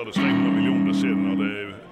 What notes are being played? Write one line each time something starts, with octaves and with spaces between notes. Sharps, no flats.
G3 C#4 D#4